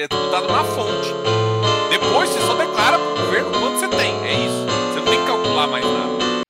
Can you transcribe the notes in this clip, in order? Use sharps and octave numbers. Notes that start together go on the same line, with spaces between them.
D3 F#3 C#4
G#2 F3 A3
C#3 F3 A3
A2 F3 A3 F4 B4
G#3 D4 F4 A4
F2 D3 F#3 C#4 G#4
D3 F#3 A3 F4
D3 F3 A3 D4 F4
F#2 F3 A3 D4
G#3 B3 F4
G#2 F#3 A3 C#4 G#4
B2 F#3 A3
F3 B3 D4 G#4 C#5
F2 F3 A3 F4 A4
C#3 G#3 B3
F2 D3 F#3 B3
F3 B3 D4 F#4 A4